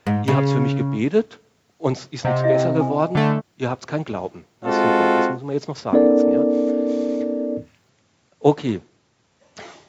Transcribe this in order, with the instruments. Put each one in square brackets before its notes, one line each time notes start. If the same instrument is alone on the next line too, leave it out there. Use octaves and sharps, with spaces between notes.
[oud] G#2
C#3
[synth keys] C3 [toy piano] D#5 F5 F#5
[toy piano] E4 D#5 E5
A4 G#5
[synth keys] D3 A3
[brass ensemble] G#3 C4 F4 F#4 A4
[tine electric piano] B3 C#4 D#4 A4 A#4 D5